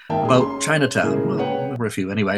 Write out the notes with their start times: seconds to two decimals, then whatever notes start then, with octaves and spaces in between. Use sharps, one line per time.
0.10 G#1 G#2 A#3 E5 G5 A5
0.25 G#4 C6
0.41 C#4 C6
1.03 A2 C#3 G#3 A#3 G#4
1.38 B4 C#5 F#5 G5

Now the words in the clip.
About Chinatown. Well, there were a few anyway.